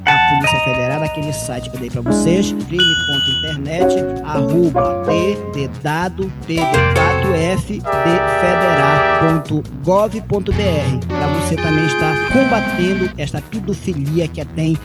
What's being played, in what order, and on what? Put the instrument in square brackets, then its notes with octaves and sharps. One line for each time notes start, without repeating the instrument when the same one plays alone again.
[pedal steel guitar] F#5 A5
D#5 A#5
[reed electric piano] G#3 D4 E4
[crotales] F#6 F#7
[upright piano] C#4 F#4 C#5
A3 C#4
F4 C#5 D6
G#3 C5 D#5
[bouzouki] E4 G4
[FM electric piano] F2 C3 [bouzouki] A#3 [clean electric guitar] C5 D5
[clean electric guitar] C4 F#4 C#5 [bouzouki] A4 C5
[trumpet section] G4 G#4 A#4 D5 E5
[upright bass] F2 [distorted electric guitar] B2 [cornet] G#4
[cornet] D4 [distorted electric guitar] F#4 C#5
[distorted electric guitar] F4 C6 [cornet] G#4 [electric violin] G6 D7
[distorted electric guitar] G#3 A3 [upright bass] B3 [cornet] C4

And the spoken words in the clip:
a Polícia Federal, aquele site que eu dei para vocês, crime.internet, arroba d de dado, p de pato, f de federar.gov.br, para você também estar combatendo esta pedofilia que tem